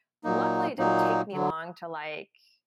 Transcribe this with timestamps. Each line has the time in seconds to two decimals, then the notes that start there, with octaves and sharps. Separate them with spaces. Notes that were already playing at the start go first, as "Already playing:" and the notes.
0.24 A#2 F#3 A#3 D#4
0.79 A#2 F#3 A#3 D#4
1.32 D3 F#3